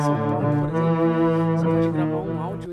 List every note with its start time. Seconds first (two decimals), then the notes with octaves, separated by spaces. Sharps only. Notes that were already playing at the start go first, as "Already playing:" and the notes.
Already playing: D3
0.09 A2
0.40 A#2 D3
0.70 A#2 E3
1.00 A#2
1.31 A2
1.62 A2 E3
1.92 A#2 D#3
2.23 A#2 E3